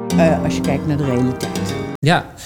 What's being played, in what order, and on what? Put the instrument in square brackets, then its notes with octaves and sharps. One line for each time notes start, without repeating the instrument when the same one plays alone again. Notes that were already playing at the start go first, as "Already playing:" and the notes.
Already playing: [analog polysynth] A#2 G3 A#3
[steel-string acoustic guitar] F2
[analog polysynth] E2 C3 D#3 G3
[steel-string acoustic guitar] F#2
[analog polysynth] E3 G3 A#3 D#4 G4
[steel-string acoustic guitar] F#2
G2
C#3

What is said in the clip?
uh, als je kijkt naar de realiteit. Ja,